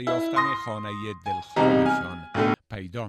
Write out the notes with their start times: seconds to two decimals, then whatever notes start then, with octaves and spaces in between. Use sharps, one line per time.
0.07 E4
0.36 C6 D#6 A#6
1.26 G#5
1.56 E1 C3 G3 D#4 A#5
1.85 G#5 F6
2.34 B1 A2 D3 A3